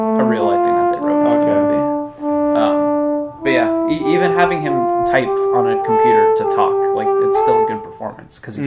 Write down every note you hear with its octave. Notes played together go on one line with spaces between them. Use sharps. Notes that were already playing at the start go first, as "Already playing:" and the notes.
Already playing: A3
F4
D4
D4
E4
G4
F4
G4
A4
G4
G4
A4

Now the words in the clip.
a real life thing that they wrote into the movie. Um, but yeah, e- even having him type on a computer to talk, like it's still a good performance because he Mhm.